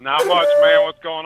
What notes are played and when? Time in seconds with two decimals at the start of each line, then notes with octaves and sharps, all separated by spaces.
0.19 B4
0.24 G4
0.29 C#5
0.34 E4
0.40 D5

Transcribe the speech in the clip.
Not much, man. What's going